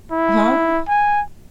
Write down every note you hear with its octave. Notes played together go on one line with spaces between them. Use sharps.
E4
G#5